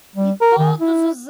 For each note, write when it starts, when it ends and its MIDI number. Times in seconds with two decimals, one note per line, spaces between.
0.16 0.32 55
0.41 0.57 70
0.58 0.73 51
0.81 1.12 64